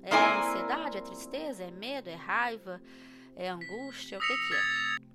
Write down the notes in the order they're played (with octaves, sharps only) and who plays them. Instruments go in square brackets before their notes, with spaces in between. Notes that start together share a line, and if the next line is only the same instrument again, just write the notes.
[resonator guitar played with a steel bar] A#3 C4 E4 A#4 D5 G#5
[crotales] B6
D#6 E6 A#6 B6 C#7 F7
D#6 G#6 A6 B6
F7